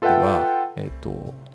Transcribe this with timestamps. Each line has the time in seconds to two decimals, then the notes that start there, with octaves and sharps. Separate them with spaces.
0.02 F4 A4 B4 E5 F#5 G5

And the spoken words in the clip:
では、えっと、